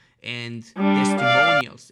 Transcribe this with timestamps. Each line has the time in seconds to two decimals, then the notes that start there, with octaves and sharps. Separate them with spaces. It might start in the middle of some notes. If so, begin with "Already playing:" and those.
0.77 G3 D4
1.20 D5 F5